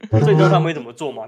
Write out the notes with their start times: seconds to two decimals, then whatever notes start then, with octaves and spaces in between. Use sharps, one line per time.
0.13 A2
0.20 D3
0.28 D#3